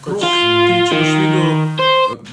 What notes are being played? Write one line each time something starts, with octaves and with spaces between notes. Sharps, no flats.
F4
D#3
C5